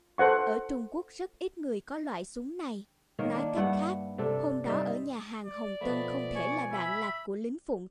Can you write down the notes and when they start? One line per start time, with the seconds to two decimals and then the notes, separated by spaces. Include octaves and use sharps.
0.18 A4 C5 F#5 C#6
3.19 D#3 A#3 A#4 C#5
3.34 D4
3.57 G2 E4 F#5
4.18 C3 D4 A4
4.66 G3 C4 D#4 E5
5.46 D5
5.81 B2 F3 A3 B5
6.35 G#5 C#6
6.73 E5 B5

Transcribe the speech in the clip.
Ở Trung Quốc rất ít người có loại súng này, nói cách khác, hôm đó ở nhà hàng Hồng Tân không thể là đạn lạc của lính Phụng